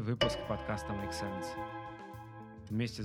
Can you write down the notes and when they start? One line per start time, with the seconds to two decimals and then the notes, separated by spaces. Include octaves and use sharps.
0.21 D4 E4 C5 G#5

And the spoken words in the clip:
выпуск подкаста Make Sense. Вместе